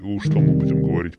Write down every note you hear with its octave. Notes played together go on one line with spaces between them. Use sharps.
G#3
D#3
G3
C3